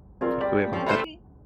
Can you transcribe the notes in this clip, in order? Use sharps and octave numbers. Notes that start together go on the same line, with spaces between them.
C4 F4 G#4 A#4 D5
G3 D5 G5 B5
F3
F3 C4 C#4 A4
C3 A3 A4 C5 E5 B5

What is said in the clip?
Porque voy a contar,